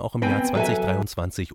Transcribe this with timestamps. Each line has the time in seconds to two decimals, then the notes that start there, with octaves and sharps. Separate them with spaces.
0.22 B3 C4 G5 G#5
0.55 F#3 A4 B4 E5 G#5